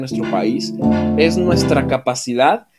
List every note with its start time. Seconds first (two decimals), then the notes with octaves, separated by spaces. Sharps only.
0.11 D3 F3 A3 E4
0.79 F2 D3 A3 C4
1.48 E2 C3 E3 G3